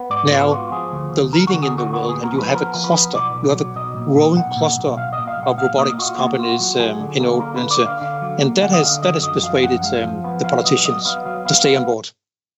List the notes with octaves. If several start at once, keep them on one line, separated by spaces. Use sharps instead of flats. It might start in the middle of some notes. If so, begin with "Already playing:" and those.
Already playing: B3
G#2 D5
B3 F4
F4 F#4
F3 G#4
D2
D2
D2 A#4
F#4
D3
G#4
D2 F#4
B3 F#4
A#2 G#4
A#4
F3 B4
B3 A#4
F3
B4
B3
B1 D5
B1
F#3
B1 D#5
A#2
A#2
B1 F#5
A#2
B1
B1 F5
D#5
A#2
F5
B1 F#5
A#2 F5
A#3 D#5
F4 F#4
A#3 F#4
F4
F#4
F#3
F#3 G#4
D3
A#3
D3 A#4
D3 B4
D5
D3
F5
D3 F5
F#3
A#3
D3 F#5
D#5
D3 F5
F#3 D#5
F#2 D#5
F3 F5
F#2 F#5
G#3 F5
F3
B3
B3 F5
F#3 D#5
F#3 D#5
B3 F5
F#3 F5
B3 F5
B3